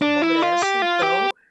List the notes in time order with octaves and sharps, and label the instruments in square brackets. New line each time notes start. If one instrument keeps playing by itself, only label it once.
[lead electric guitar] D4
E4
F4
G4
F4
G4